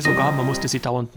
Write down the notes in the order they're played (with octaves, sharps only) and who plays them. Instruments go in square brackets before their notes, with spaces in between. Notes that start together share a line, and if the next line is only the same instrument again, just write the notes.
[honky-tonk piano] C3 F3 G3 [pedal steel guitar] D#5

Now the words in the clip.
sogar. Man musste sie dauernd